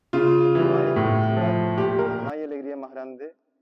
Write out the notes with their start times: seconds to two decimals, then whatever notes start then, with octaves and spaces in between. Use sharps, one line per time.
0.13 C#3 F4
0.55 E3 G3
0.96 A2
1.37 F3
1.78 A#2 G4
1.99 A#4